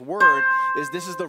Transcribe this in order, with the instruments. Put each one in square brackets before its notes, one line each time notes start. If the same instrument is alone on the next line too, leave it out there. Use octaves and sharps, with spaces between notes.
[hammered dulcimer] C5